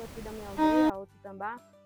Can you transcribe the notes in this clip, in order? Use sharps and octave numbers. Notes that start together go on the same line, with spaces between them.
D#4